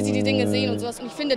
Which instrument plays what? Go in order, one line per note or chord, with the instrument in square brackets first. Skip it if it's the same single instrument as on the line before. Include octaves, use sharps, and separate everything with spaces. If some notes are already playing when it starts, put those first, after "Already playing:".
Already playing: [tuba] G#2